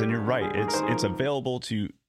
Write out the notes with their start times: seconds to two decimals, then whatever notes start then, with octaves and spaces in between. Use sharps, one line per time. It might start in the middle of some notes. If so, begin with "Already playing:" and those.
Already playing: G3 G4
0.09 G2
0.26 D3
0.41 G3 G#4
0.57 G#2 G#4
0.68 A#4
0.74 D#3 C5
0.83 G#4
0.89 F3 A#4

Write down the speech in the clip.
And you're right. It's it's available to